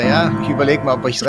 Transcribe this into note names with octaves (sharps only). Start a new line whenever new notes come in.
G#1 A2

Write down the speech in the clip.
ja. Ich überlege mal, ob ich das